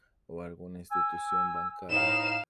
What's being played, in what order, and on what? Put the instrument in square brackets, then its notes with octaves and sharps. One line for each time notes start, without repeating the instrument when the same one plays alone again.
[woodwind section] G#5 E6
[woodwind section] A2 D#4 [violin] F5 E7